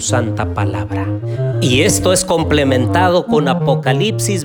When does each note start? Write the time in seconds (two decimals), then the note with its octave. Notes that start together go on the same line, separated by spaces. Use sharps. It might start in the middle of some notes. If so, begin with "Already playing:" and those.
0.09 G#2
0.25 G#2
0.41 F2
0.58 G#2
0.73 G#2
0.90 G2
1.05 G#2
1.22 A#2
1.37 C3
1.53 A#2
1.69 G#2
1.85 G2
2.00 G2
2.40 F2
2.65 G2
2.78 G#2
2.88 G2
3.28 A#3
3.38 D#3
3.44 F3
3.60 D#3
3.84 C#3
4.08 A#2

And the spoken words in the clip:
santa palabra. Y esto es complementado con Apocalipsis